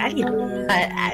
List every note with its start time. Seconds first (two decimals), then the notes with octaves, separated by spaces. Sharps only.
0.20 B3
0.28 D3
0.36 B3
0.44 B2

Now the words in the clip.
a alguien. A,